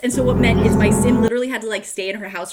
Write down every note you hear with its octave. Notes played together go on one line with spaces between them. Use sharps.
F#1 F2 C3 F3 G3
F#3 G#3
G3 A3
A3
G#3 A#3
A3 B3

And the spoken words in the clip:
And so what meant is my sim literally had to like stay in her house